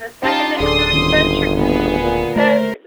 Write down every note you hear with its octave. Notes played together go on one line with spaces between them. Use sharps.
C#4 D#4 F4 G4 A5
D1 D3 G#4 A4 D5 C6 D#6
G1 D#3 C#4
D3 A#3 B3 G#4 B4
A#2
A3 A#4 C5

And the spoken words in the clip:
the second and third century that